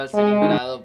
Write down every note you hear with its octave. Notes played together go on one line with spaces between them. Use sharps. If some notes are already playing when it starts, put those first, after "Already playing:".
G#3
D#3